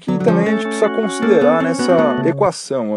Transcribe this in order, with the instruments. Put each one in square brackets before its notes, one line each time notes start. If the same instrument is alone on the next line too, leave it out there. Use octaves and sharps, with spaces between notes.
[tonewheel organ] D3 [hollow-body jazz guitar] F#3
[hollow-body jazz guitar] F#3
[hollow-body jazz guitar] F3 [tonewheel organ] C#4
[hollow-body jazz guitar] A3 [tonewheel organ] A4
[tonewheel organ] C#4
F#4
C#4
[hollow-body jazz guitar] A#3 [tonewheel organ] A4
[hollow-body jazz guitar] B3 [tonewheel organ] C#4
[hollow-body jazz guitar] C4 [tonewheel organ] C#4
[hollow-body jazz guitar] B3 [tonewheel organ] F#4
[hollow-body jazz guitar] C4
[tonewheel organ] A3 [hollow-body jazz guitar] B3
[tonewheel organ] C#3